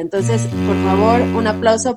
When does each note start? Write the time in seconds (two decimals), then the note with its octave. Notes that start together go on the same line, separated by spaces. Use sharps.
0.18 A#2
0.54 F#2